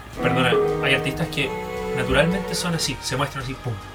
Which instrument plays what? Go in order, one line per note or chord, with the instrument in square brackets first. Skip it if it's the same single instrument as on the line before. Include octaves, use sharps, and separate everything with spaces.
[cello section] E3 B3 C4
[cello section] D#3 B3 D#4 [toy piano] G#4
[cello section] F#3 A4 B4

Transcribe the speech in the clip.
perdona, hay artistas que naturalmente son así, se muestran así, pum.